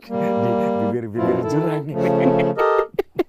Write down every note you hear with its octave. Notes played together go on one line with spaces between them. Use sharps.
G3 A#3
F#2 B2 F3 E4 F4
D#3 E4 A4
C#3 F3 A3
G4 A4 A#4 D#5